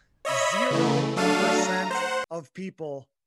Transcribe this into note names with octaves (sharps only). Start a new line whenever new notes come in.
C#5 D#5 E5 B5
C#3 E3 A3
F#3 A3 D4 A4 F5 D#7
A#5
C5 F#5